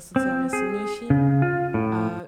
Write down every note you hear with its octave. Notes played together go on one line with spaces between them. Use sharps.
C4
G#4
C#3
F4
A2